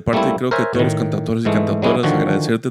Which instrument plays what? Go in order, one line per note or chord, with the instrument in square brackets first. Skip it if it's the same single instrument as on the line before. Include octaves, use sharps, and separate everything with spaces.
[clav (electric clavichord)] G3 A3 A#3 C4 E4
A#4 C5 C#5 E5 G#5
A2 D#3
G#2 E3 G#3 A3
F#3 G#3 B3 C#4 E4
D3 D#3 F3 F#4